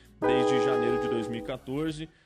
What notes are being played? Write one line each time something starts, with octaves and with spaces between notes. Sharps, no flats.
D#4 G#4 B4 G5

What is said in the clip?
desde janeiro de 2014,